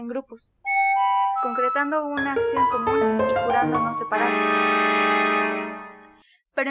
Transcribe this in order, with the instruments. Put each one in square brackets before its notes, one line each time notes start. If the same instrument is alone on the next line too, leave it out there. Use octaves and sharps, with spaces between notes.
[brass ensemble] G5 [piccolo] C#7
[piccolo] B5
E6
[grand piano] G#6
A#4
B5
D#6
A4
A3
C5
F5
G5
D#3
C#6
[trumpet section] G3 A3 D#4 G#4